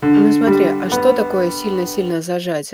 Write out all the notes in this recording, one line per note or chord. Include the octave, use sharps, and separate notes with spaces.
D3
G3
B3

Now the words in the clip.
Ну смотри, а Вот. что такое сильно-сильно зажать?